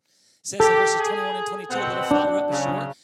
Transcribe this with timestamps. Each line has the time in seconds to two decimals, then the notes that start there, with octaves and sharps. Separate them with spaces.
0.60 G4 A4
0.99 G#4
1.70 B2 C4 F#5
2.11 D4
2.50 C#3 F#3